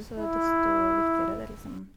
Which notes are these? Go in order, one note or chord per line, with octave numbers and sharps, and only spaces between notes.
E4